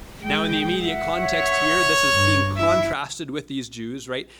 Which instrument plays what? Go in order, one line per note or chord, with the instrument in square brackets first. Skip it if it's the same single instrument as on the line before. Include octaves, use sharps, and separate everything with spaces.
[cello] G#3 G5
E5 F#5
[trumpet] C#5
[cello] G2
[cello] E4 [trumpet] E5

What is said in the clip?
Now, in the immediate context here, this is being contrasted with these Jews, right?